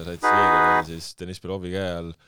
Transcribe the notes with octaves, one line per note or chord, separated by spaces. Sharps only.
D#4 F#4 G#4 B4